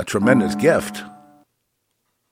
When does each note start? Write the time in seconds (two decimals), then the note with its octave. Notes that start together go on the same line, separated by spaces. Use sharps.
0.22 G#2 D3 D4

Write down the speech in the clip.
a tremendous gift.